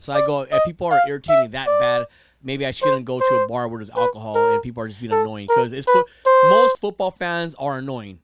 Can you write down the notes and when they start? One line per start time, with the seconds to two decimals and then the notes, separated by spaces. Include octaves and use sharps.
0.15 D5
0.52 D#5
0.91 F5
1.29 E5
1.67 D5
2.82 C5
3.20 C5
3.97 B4
4.35 A#4
5.12 A4
5.50 A#4
5.88 B4
6.26 C5